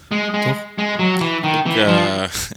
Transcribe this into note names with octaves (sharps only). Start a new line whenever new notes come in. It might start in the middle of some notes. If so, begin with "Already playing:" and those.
G#3
G#3
G#3
F#3
E3
D#3
E3
F3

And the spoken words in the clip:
Toch? Ik, eh,